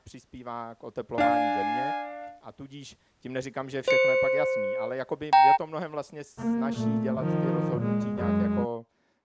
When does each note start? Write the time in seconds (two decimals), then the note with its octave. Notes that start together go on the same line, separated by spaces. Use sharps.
1.18 D4 F5 G#5
3.88 C5 C#7
5.33 G5 A#5
6.38 A#3
6.74 A#2 A3
7.18 D#3 F3
7.78 A#2 G#3
8.14 F#2 G#3